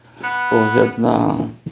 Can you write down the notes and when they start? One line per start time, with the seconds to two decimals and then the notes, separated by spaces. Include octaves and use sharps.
0.24 B3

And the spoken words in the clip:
og hérna